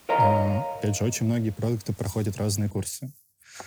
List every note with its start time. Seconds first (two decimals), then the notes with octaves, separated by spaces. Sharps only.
0.09 A#4 C#5 D#5 F5 A#5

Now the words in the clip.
э, опять же, очень многие продукты проходят разные курсы